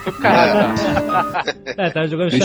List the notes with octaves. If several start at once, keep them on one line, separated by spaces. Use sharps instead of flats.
A#2
G#3
A2
D4
D#6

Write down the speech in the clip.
Foi pro caralho. É, tá jogando xadrez.